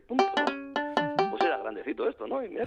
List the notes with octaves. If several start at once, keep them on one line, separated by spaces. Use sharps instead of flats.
G4
D4
C#4
D4
D4
G4
G4